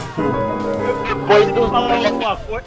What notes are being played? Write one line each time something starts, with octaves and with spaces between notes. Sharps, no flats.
G#2 G#4 B4
A#4 C#5
G#2 B4 D#5
A#4 C#5
C#3 G#4 B4
C#3 G4 A#4
G2 G4 A#4
E4 G#4
G3 A#3 C#4
A#3 C#4
A#2 C#4 E4